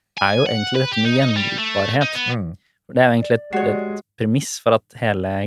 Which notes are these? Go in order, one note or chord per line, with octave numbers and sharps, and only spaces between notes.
G#5
F#5
B4
G4
D#4
G3
A3
D#4
B3
D5
G#3 F#4 G4 C#5 C7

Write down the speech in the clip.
er jo egentlig dette med gjenbrukbarhet. Mm. Det er jo egentlig et, et premiss for at hele